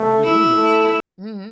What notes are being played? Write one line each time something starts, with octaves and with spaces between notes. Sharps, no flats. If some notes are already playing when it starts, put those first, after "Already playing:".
Already playing: A3
E4
A3